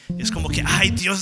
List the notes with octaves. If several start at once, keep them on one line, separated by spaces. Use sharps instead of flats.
F3
A3
E1 D#2
A#1 A2 D#3 D4
G2 D3 A3
F2 G#2 A#3